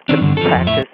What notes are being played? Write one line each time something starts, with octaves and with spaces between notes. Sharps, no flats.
D#3 C4 D4
G2 D3
F3 A4
F2
A2 E5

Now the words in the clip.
the practice